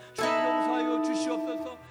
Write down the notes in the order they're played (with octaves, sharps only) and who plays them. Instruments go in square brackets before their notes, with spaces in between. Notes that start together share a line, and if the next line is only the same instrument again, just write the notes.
[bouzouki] D#4 E4 A4